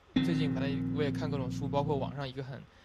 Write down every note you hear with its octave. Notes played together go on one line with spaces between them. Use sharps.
A#1 A#2 D#3 C4